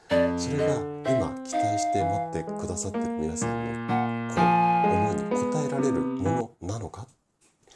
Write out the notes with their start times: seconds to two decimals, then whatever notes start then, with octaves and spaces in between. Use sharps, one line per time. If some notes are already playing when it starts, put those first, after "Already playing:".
0.10 F2 D5
0.58 D3 D#5
1.05 C4 E5
1.52 D#4 F5
2.00 E3
2.47 G#3
2.94 A#3
3.41 A#2
3.89 A#2 F#5
4.37 F3 G#5
4.84 G#3
5.31 B3
5.79 C3
6.25 E3